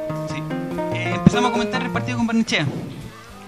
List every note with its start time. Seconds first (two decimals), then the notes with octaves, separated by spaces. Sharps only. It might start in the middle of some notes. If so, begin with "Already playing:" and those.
Already playing: D#4
0.10 D#3
0.30 D#3
0.50 F3 C4
0.71 F3
0.78 D#4
0.91 A#2
1.06 F4
1.12 F3
1.33 G#3 G#4
1.44 A#4
1.54 G#3 G#4
1.74 F3 A#4
1.95 A#2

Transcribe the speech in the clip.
Sí. Eh, empezamos a comentar el partido con Barnechea.